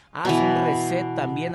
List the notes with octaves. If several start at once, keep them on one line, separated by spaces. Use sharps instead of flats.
B2 E3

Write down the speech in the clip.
Haz un reset también